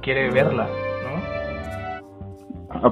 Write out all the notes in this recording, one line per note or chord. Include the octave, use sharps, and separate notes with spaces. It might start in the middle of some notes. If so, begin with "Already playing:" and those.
C2 C3 D#3 F#3 A3 A#4 C5
C5 D5
D2 C#3 F#3 D5 E5
E5 F#5